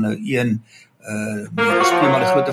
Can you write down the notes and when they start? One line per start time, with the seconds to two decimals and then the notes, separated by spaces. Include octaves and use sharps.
1.58 A#3
1.69 F3
1.80 F#4
1.91 F3
2.02 F#3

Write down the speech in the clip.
nou een uh meer as twee maal die grootte